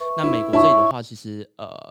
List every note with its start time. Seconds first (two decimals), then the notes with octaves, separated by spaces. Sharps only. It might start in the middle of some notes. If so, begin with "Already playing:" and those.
Already playing: B4 E5 C#6
0.24 E4
0.53 E4 C#5 E5 A5 C#6